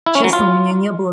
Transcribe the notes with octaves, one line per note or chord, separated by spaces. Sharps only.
E4
C#4
F#3
F4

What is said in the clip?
Честно, у меня не было,